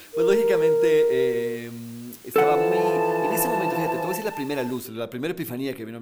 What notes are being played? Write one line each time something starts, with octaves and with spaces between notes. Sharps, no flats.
A#4
E3 F3 A4 F#5 A5